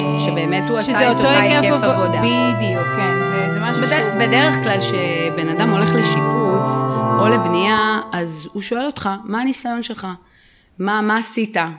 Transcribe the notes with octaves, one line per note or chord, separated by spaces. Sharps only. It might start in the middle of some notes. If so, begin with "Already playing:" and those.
Already playing: D3 A3
A4
C3 E4
E4
A#2 E4
A#2 E5
C3 G4
E3 F5
D3 G4
C3 G4
A#2 G4
D3
G4
D3
E3 G4
D3 A3
C3 C4
A#2 A3